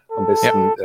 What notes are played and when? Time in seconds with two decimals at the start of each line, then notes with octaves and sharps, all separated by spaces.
0.12 A4